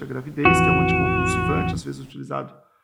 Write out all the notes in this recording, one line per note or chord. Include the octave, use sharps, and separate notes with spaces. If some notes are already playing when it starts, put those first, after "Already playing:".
A1 F2 E3 F#4